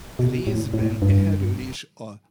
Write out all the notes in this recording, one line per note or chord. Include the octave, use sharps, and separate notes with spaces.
B2
A2
A2
G2